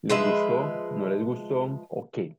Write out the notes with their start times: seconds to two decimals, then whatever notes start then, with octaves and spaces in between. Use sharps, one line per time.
0.10 F3 G#3 B4 E5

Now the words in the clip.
¿Les gustó? ¿No les gustó? ¿O qué?